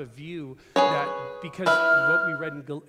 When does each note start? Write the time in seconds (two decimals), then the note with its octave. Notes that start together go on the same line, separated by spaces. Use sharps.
0.76 G#4 B4 C#5
1.66 E4 B4 E5 F6